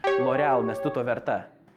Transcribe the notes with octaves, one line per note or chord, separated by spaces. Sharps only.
G4 C#5